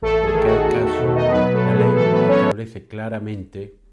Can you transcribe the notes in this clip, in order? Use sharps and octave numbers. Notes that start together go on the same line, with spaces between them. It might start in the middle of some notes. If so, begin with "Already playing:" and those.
A1 A3 A4
G#4
D#3
F#4
E2 F#4
A3 A4
B2
D#4 D#5
F#3 B3 B4
A3 A4
F#3
G#4
E3 A3 A4
B3 B4
C#4 C#5